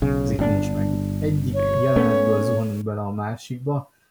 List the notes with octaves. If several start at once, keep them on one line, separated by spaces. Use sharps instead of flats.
B1 C#3
G1 D4
C#5
A3 B3 C#4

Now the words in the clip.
ez itt nincs meg. Itt egyik Igen. jelenetből zuhanunk bele a másikba,